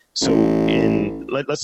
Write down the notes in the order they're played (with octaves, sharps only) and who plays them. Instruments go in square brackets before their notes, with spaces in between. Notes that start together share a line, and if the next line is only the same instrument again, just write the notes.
[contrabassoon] A1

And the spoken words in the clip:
So, in let, us